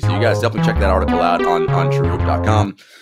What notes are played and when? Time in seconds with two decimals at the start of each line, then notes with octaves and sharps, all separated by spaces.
0.03 G#2
0.58 E3
0.76 D2
1.08 B3
1.39 G4
1.68 C#3
2.04 F2
2.19 F2
2.47 G2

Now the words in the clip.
So you guys definitely check that article out on on truehoop.com.